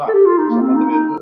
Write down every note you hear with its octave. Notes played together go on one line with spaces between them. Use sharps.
A4
G4
F4
D#4
A#3
C4
D#4
D#4